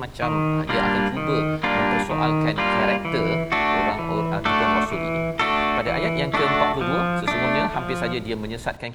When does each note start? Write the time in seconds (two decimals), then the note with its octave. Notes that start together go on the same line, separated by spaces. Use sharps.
0.22 D#3
0.69 G3 A#3 D4 F4
1.17 D#3
1.63 G3 A#3 D4 F4
2.11 D#3
2.58 G3 A#3 D4 F4
3.05 E3
3.52 A3 D4 F#4 A4
3.99 E3
4.45 A3 D4 F#4 A4
4.92 E3
5.39 A3 D4 F#4 A4
5.87 E3
6.34 A3 D4 F#4 A4
6.81 F3
7.28 A3 D4
7.74 F3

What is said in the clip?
macam ha, dia akan cuba mempersoalkan karakter orang or, ataupun rasul ini pada ayat yang ke-42 sesungguhnya hampir saja dia menyesatkan